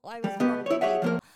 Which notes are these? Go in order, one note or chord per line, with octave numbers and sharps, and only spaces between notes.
G3
B2 B3 G4
E4 C#5
G4 G#4 C#5 E5 F#5
F3 A#3 A#4